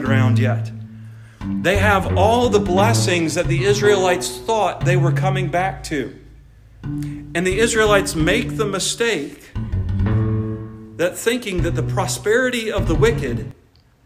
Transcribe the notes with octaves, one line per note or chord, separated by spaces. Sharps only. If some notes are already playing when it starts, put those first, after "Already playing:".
A2
G2
F#2
E2
F#2
G2
G2
A2
C#3
B2
A2
B2
C#3
D3
D3
D3
D3
A2
F#2
G2
G2
A2
B2
A2
B2
C#3
D3
C#3
A2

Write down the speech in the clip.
ground yet. They have all the blessings that the Israelites thought they were coming back to. And the Israelites make the mistake that thinking that the prosperity of the wicked